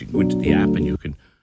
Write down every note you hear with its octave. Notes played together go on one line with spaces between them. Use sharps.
B2 F#3 D4
D2 D3 F#3 A3
D3 F#3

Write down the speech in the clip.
You can go into the app and you can